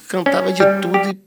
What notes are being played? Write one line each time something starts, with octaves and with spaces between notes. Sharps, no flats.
C#4
G3
G4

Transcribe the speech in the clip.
cantava de tudo e,